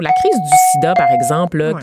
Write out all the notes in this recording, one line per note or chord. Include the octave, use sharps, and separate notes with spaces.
F#5
F#5
F5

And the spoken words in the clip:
La crise du sida, par exemple, là, Ouais.